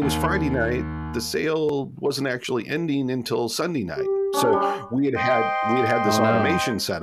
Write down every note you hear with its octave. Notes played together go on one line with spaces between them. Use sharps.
D#2
G4
C#4 D4
G3
C5 D#5 G5 C6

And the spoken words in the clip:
was Friday night. The sale wasn't actually ending until Sunday night. So we had had we had had this oh, automation no. set